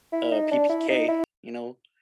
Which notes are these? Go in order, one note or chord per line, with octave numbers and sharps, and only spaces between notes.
E4
D#4
D4
E4
D#4
E4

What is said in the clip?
uh ppk you know